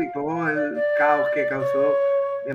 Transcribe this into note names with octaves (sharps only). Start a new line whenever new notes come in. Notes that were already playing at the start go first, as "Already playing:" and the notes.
Already playing: F5
F5
D5
D5
C#5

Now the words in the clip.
y todo el caos que causó de